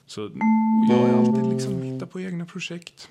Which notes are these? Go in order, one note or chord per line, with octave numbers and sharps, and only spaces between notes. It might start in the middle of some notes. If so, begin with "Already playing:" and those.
A3
B2
C3